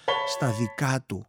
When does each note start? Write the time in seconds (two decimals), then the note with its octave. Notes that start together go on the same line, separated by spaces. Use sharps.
0.08 C#5 A5 B5 B6 G7